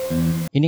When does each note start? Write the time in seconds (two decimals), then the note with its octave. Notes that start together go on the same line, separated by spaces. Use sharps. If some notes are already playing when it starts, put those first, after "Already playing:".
Already playing: C5
0.10 E2